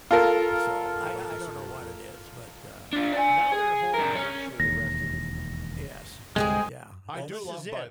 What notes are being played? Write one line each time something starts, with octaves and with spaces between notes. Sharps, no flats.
F4 A4 A#4
D4 F4
D5 G#5
G#4
G2 A#4
C#4
E1 D#2 A#6
C2 G2 D3 G#3 G#4 C5 G5